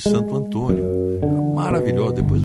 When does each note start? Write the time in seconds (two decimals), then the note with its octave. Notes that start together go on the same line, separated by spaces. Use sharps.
0.06 G#3
0.69 F#2
1.23 D3
1.70 B2
2.20 G1